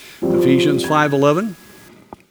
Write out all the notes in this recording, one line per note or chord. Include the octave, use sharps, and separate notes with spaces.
E3 F3 G3 C4
G#6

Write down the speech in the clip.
Ephesians 5.11.